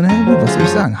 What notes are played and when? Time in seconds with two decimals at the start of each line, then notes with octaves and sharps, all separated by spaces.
0.09 F2 C#4 A#5
0.27 F#3 A3 C5
0.47 D3 F4 G#4
0.59 F#2 F3 F4 C#5 G6